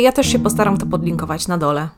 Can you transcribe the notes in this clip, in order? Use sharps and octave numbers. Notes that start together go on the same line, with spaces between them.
E2 D#3 A#3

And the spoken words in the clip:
Ja też się postaram to podlinkować na dole.